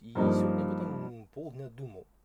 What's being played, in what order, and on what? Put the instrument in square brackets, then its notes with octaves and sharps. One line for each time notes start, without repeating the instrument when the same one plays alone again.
[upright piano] G2 F3 A#3 D#4